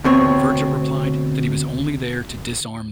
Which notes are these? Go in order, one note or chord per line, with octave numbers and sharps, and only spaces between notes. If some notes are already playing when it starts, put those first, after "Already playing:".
D2 B2 C4 C#5